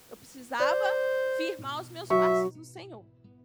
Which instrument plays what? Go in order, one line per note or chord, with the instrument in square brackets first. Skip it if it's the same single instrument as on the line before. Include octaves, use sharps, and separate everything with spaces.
[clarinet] C5 [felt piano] D5
[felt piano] F#3 C#6 [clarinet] E5